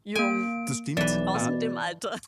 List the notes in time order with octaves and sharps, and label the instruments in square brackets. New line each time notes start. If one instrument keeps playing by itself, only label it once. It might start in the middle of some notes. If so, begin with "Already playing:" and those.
[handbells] A#3 D7 [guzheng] G#5
[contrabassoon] B1 [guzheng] E3 B4 [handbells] D5
[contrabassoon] B2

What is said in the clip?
jung. Das stimmt. Raus ah, mit dem Alter.